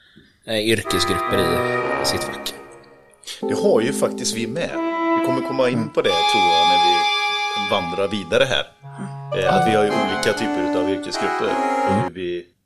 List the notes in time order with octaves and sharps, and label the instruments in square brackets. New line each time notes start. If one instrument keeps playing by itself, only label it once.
[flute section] E4 G4 D#6 [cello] F4 A#4
[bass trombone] B2 [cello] A#4 D#5
[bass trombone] C#2
[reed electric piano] G#3 C4 G4 A4
[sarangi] E4
[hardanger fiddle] G#4 D6
[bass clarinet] C#3
[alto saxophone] D5
[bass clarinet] D3 [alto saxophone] F#5
[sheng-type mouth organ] A3 C4 G#4 G5 C6
F#5
D4
E4 F#4 G#4 D#5 G5
C4 C#4 G#4 A#4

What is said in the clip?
eh, yrkesgrupper i sitt fack. Det har ju faktiskt vi med. Vi kommer komma in på det tror jag när vi vandrar vidare här. Eh, att vi har ju olika typer av yrkesgrupper och hur vi